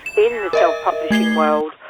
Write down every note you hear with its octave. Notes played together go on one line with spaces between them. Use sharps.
E7
A#4 D#5 E5
A3 G#6 C7 G7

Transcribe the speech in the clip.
in the self-publishing world,